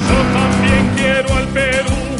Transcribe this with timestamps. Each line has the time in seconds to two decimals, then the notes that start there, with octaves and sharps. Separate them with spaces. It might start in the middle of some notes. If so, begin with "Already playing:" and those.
0.01 G2 B3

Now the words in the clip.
Yo también quiero al Perú,